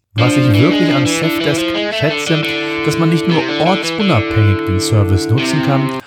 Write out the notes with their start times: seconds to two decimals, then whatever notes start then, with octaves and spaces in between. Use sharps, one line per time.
0.19 F3 D4
0.54 E3
0.71 G#3
0.88 F3
1.06 E3
1.24 D3 E4
1.41 E3
1.58 F3
1.75 G#3
1.93 A3
2.10 D3
2.27 D3 E4
2.44 D3
3.31 C3
3.49 D3
3.66 D3
3.84 E3
4.00 D3 E4
5.39 C3